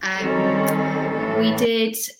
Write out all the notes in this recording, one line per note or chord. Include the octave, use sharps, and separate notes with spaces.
D#3 G3 C4 C#4 A4
A2 E3 A3 A4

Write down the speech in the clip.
Um, we did